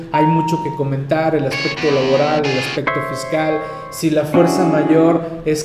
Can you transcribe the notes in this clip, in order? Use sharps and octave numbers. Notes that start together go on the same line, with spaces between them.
A#5
F2 C#5
E2
F4 G#4
C5 C#5 E5
C#4 D4 E4 F#4 G#4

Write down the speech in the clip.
Hay mucho que comentar, el aspecto laboral, el aspecto fiscal, si la fuerza mayor es